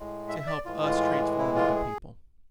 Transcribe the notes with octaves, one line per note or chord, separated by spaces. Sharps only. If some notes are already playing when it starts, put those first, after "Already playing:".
Already playing: A2 G#3
E5
E5
D5
A2 E3 G#3 F4
F4
E4
F4
G#4